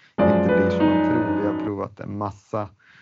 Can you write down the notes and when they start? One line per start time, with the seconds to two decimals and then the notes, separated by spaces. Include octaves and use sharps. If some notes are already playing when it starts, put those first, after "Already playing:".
0.18 F#2 F3 G#3 D5
0.49 B4
0.80 D#4